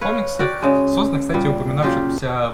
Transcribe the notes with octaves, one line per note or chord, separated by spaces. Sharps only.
B4 C#5 F5
F#4 G4 D5
C#3 G#3
A#2 G3
C#3 F#3 F4 G4